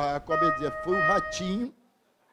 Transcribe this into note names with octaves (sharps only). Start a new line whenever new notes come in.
D#5
D#5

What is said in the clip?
A cobra ia dizer: Foi o ratinho,